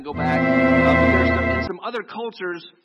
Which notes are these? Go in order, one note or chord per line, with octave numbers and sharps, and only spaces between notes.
E2 A#2 C4 C5 E5